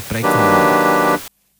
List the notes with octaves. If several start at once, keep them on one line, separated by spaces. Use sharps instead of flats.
D#3 F#3 A#3 D4 G4 B4